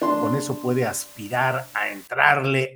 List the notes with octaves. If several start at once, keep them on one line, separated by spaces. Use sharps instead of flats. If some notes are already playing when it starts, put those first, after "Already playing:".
D4 C6